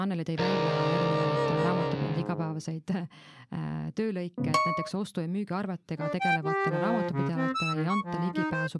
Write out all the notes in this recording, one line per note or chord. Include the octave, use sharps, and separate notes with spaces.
C#2 G#2 A#4 D5
G#2 C#3 B3
D#5 C#6
D4
G5
G4
F3
C#3
C4
E6
D#3
C#6
F3
D#4
C5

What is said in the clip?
Anneli tõi välja erinevaid raamatupidamise igapäevaseid äh, töölõike, et näiteks ostu- ja müügiarvetega tegelevatele raamatupidajatele ei anta ligipääsu